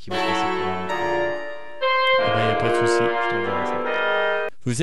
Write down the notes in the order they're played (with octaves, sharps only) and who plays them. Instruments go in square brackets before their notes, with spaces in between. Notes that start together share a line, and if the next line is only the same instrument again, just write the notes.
[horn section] F#3 [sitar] A3 E4 A4 [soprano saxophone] F#4
[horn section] D3 F4 G#4 [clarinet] D5 [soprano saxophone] A#5
[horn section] C5
D3 E3 G#3 A#3
A#2
A#3 F4
B2 D3 E3 G3 B3 C4
G3 G#4 A#4 D#5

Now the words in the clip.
qui vont se passer pour la rentrée. Là. Et ben, il n'y a pas de souci. Je te redirai ça. Vous